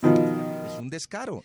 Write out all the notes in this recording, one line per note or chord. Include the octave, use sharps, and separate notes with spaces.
B2 D#3 F3